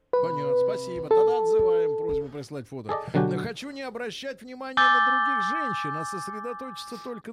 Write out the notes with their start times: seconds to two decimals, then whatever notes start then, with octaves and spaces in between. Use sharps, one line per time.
0.13 B4
1.11 A4
2.89 G#4 A4 D5 D#5
3.14 B2 D3 F#3 F#4 G4 G#5
4.77 G#5 D6 E6 G6 A6 G7